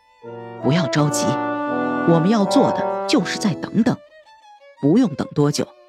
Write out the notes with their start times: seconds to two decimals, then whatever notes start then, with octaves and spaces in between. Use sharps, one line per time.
0.24 A#2 F#3 A#4
0.60 E4
0.96 A#2 F#3 D4
1.68 E2 B2 F#3
2.40 A#2 F#3 G3
2.76 G3
3.12 E2 C#3 E3 F#3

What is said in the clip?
：“不要着急，我们要做的就是再等等，不用等多久，